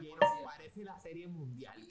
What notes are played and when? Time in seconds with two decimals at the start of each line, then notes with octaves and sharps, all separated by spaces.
0.22 D5 A#5